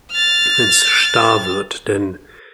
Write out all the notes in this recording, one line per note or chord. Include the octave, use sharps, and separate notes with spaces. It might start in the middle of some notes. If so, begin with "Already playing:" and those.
F6 A6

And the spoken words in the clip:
wenn es starr wird, denn